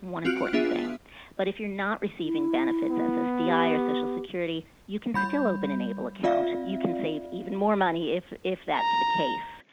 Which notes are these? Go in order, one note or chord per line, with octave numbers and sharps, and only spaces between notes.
C4 F4 F#4 F6 F#6 D7
B3 D4 F4 G#4 E5
E4
B3
G4
G3 B5 G6
C4 F4 D5 E5 F5
A#5